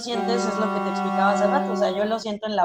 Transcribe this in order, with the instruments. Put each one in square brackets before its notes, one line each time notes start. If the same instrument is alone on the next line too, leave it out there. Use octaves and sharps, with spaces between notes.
[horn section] G3 F#4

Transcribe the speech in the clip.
sientes es lo que te explicaba hace rato, o sea, yo lo siento en la